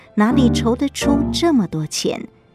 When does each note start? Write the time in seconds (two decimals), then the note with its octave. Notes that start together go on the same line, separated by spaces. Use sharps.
0.31 D#2 D3 G3
1.01 C2 A#2 F3 A3 A#4 D5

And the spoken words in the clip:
哪里筹得出这么多钱？